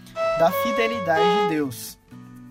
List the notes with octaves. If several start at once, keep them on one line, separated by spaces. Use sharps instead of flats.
E5
C#5
G#4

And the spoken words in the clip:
da fidelidade de Deus.